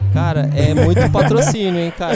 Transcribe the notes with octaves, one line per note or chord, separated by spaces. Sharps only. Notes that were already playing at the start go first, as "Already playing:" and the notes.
Already playing: G2
D3 C4
D3 C4
G2
D4
G2
D3 D4
D4
D3
C4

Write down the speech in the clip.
cara, é muito patrocínio, hein, cara?